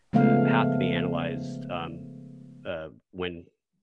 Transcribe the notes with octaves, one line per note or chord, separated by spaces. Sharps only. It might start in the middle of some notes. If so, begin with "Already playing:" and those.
C#3 F3 G#3 A3 B3 F5